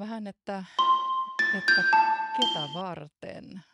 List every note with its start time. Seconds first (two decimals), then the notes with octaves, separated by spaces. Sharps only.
0.79 C6
1.39 A6
1.68 G6
1.93 A5
2.42 G7